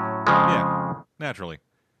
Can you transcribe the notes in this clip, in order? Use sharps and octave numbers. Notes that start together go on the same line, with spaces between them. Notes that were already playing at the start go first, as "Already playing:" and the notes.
Already playing: A2 F#3 C#4
F2 C#3 F3 G#3